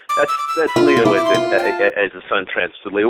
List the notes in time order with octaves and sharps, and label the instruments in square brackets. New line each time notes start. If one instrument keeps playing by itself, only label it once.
[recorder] D6
E6
D6
E6
B5
[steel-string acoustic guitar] F4
[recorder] C6
[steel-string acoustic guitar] F4
[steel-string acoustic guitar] E4 [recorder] D6
[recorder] D6
C6
[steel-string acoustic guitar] F4
[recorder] G5
A5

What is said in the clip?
that's that's Leo as it as the sun transits to Leo.